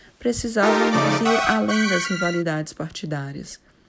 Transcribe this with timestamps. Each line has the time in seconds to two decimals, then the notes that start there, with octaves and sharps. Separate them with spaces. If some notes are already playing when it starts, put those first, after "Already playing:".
0.62 D#4 F4 G4 A4 A#4
0.92 C#3 F3 A3 D#4 D5 D6
1.25 E5 F#5 G5 C#6 D#6
1.68 C#6 F#6 G6 B6 C#7 D7
2.05 F6 B6